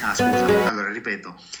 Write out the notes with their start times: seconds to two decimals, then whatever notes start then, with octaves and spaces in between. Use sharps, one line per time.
0.18 F#3 B3 C#4 F#4 B4
0.33 B3
0.49 G#3